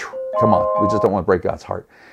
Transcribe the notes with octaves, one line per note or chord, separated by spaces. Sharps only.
C5
D#5 G#5 C6
C5
D#5 G#5 C6